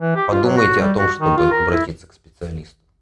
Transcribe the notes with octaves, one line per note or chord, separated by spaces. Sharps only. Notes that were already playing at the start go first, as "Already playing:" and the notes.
E3
G4
F4
F#3
F#4
G3
F#4
D#3
F4
A#4
E4